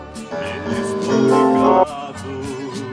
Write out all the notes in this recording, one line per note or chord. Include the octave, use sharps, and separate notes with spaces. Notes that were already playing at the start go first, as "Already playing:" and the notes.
E2
D#2 G#2
C3 A3 A#4
C4 F5 A5
F#3 G#4 C#5